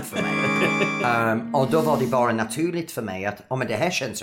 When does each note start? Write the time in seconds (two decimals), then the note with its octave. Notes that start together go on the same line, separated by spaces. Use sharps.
0.15 D#3 G#3 C#4 D6 G#6
1.33 A#3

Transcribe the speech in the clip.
för mig. um, och då var det bara naturligt för mig att, oh, men det här känns